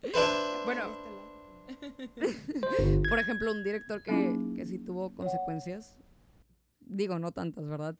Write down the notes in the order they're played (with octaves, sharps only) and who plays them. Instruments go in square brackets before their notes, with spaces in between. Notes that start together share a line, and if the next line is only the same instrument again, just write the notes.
[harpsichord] D4 E4 B4 C5
[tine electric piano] C5
G1
G#6
[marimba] F#3 A#3 C#4 D#4 E4 G#4
C#5 F#5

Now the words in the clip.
bueno, por ejemplo, un director que, que sí tuvo consecuencias. Digo, no tantas, ¿verdad?